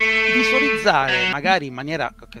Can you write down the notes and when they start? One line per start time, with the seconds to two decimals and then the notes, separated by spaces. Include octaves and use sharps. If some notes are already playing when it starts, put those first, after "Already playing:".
Already playing: A3
1.08 F#3